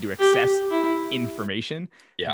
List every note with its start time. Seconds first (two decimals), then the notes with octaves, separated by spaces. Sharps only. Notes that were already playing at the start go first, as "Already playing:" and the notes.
0.19 G4
0.71 E4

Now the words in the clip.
to access information Yeah.